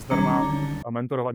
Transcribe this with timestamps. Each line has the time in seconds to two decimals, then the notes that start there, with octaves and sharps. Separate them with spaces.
0.11 D#3 G3 C#4 A#5 D6 C#7
0.43 D3 D4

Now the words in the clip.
zdarma mentorovat